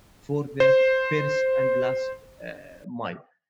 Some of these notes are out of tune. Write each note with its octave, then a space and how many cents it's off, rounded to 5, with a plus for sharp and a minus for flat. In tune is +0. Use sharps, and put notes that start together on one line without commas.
C5 +0